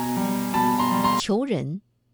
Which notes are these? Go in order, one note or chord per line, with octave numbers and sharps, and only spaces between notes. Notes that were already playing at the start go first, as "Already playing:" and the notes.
Already playing: B2 G#5 A#5
G3
B2 A5 B5
A#5 C6
G3
A#5 C6